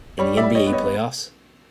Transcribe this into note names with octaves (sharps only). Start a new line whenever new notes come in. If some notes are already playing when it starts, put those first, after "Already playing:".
G3 C#5
D5 E5
G3
C#5 D#5
B3
C#5 D#5